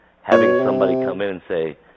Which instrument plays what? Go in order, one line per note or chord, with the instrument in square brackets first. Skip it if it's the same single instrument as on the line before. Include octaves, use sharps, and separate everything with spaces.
[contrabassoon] A#2 [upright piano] C#5
[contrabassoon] B2
C3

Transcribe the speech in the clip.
having somebody come in and say,